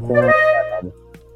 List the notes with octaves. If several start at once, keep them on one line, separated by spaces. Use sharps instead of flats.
D5
C5
D#5